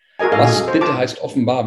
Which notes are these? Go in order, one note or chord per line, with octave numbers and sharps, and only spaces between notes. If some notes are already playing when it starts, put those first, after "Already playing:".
F#4 G#4 A#4 D#5 G#5
G#4 A4 D#5 F5
G#5
C5
F4 A5 D6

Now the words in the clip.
Was hm. bitte heißt offenbar?